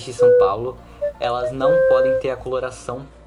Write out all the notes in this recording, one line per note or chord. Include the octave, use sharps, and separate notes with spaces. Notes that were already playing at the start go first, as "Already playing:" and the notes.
B4
D5
D5
D#5
C5